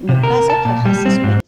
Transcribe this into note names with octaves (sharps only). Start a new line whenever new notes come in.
C3
A#4
A5
A#2
G3
C4
G#2